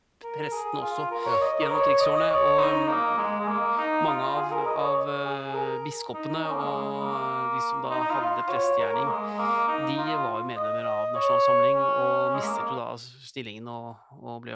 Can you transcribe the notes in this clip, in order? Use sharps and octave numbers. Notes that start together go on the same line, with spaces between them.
A#4
G#4
F4
A#4
C#5
D#5
A#4
C#5
D#5
D#5
C#5
D#4
A#3
G#3
G#3
A#3
D#4
F4
G#4
A#4
D#5
C#5
G#4
A#4
D#4
C#4
A#3
G#3
G#3
A#3
D#4
D#4
F4
F4
C#5
A#4
A#3
G#3
A#3
D#4
F4
D#5
C#5
C#4
G#3
A#3
A#3